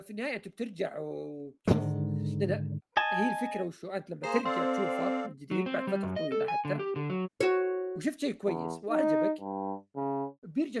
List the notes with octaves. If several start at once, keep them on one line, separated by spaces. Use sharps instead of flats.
G#2 D3 D#3 G#3
D#5 G#5 A5
A#3 G#4 C5 A#5
C4 A4 D5 F5
F#3
C4
G3
F#2
D#5
A4
G#5
D3
G4
D3
F#3
F#4 C#5
E2
D#4
G2
C#3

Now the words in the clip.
في النهاية أنت بترجع وتشوف لأن هي الفكرة وشو؟ أنت لما ترجع تشوفه من جديد بعد فترة طويلة حتى وشفت شيء كويس وأعجبك بيرجع